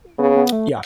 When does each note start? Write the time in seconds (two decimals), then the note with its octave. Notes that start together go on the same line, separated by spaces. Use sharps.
0.19 C#3 B3
0.36 B3
0.52 A3